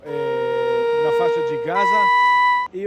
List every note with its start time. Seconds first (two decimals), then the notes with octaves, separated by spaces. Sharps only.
0.11 A#4
1.76 B5